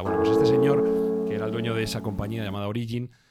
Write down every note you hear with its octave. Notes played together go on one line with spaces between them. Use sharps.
F#2 A2 C#4